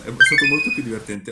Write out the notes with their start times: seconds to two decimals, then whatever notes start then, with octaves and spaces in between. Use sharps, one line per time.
0.20 G6
0.26 C7
0.32 C#7
0.38 A6
0.44 D#7